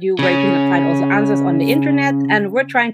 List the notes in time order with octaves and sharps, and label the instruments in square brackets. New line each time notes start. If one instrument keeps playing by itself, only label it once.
[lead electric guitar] C#3 C#4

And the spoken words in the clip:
you where you can find also answers on the internet, and we're trying